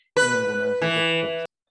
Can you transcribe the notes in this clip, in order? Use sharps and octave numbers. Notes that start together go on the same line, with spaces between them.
B4
E3